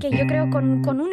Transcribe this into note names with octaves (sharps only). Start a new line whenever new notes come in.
C3